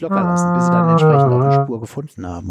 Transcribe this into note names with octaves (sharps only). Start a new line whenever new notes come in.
G3
F3
E3
D#3
C#3
B2
C#3